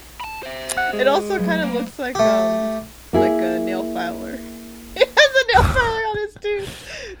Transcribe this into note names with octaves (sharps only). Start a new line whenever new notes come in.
A5 B5
C5 E5
F#5
G#3
F#3 A3
A#3
A3 G4
A#3 E4 G#4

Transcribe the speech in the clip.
it also kind of looks like um like a nail filer. It has a nail filer on his tooth.